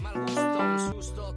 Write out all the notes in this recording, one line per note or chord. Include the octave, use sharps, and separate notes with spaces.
B2
D4
G3